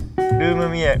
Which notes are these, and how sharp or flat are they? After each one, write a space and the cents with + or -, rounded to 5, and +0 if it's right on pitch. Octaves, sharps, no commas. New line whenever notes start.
F#4 +25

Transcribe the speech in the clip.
ルームミ